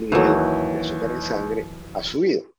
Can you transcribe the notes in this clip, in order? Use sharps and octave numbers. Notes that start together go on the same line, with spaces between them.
D#2 E3 F#3